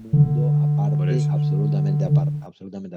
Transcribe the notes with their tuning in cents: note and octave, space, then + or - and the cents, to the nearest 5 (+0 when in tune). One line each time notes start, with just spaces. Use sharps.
D3 +10